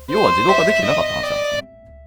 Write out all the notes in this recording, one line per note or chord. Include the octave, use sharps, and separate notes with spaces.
C5
E5
D#5
D5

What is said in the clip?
要は自動化できてなかった話なんですね。